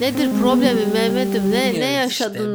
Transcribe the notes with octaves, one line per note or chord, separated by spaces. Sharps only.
C4
G#3
B3
G3